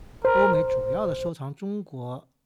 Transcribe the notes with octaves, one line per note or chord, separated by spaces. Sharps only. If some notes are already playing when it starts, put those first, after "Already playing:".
A#4 C5